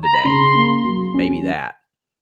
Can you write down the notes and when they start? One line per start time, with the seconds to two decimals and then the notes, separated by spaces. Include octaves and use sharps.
0.03 A#5
0.14 B5
0.24 C#3 C6
0.55 A#3
0.85 F#3
1.14 C#4